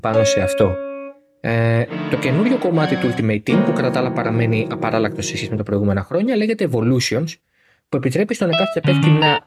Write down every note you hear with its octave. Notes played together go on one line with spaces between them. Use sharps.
C#4
D3 D#3 F3 A3 D4 E4
F#3 C4 D5 F#5 G#6
C3 D#3 E3 F#3 A3 A#3
E5
D3 C#4
D#3 D4
A4 A#5